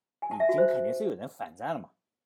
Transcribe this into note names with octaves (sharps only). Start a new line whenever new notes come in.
G#5
A5
E5
F#4
C5